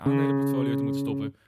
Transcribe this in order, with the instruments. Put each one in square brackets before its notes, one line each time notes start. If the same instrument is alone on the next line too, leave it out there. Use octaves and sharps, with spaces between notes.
[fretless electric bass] C#3